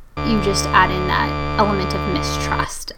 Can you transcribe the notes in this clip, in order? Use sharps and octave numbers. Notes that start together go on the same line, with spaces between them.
D2 D6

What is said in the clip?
you just add in that element of mistrust.